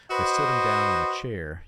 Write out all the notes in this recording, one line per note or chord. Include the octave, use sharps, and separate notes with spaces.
F#4 B4 C5 D#5